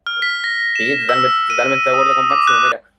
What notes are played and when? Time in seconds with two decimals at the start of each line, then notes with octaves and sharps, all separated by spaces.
0.07 F6
0.22 B6
0.44 A#6
0.76 E7
1.09 E6
1.50 D#7
1.94 D#6
2.30 D6
2.47 F#6